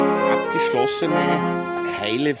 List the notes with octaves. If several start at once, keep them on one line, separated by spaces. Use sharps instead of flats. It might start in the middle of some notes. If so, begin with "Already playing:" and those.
Already playing: F3 G#3 C#4
C5
A#4
G#4
F3 G#3 C4 F4
F4